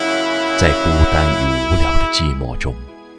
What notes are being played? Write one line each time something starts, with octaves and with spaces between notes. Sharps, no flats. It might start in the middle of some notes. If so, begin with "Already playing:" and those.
Already playing: F#2 C#3 F#3 E4